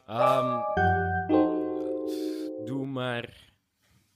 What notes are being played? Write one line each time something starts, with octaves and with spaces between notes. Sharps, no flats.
D5 D#5 G#5 D6
F#2 F3 G4 F#5 G6
D#4 F#4 G4 A4 C5